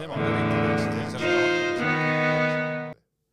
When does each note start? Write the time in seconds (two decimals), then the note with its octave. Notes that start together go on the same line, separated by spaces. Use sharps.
0.13 E2 A2 D3
1.19 D#4 F4 C5
1.79 D#3 B3 D#4